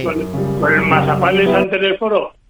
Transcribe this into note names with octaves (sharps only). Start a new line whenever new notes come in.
F#2
C#3 G3
F#2
C#3 G3
F#3
B3 E4 G4